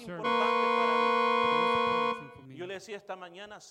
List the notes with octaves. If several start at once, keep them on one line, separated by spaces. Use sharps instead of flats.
A#3 B4 C6 C#6